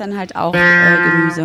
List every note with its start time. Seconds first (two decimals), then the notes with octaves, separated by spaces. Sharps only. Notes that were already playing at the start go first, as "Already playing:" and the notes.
0.53 F3